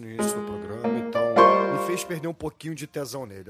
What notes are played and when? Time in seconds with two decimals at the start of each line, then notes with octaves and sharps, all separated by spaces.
0.19 G#3
0.84 A#3
1.15 D5
1.36 G3 F4 A#4 C5 C6 C#6